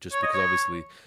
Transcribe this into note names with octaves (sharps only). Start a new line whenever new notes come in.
C#5
D#5
C#5